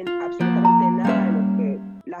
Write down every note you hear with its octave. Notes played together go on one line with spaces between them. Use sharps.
F4
F3 A#3 F#5
A#5
G3 C#4 B4 E5 F5